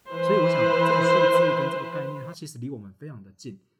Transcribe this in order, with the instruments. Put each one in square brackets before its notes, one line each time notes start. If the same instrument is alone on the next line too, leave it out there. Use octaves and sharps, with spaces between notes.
[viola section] E3 B4 C5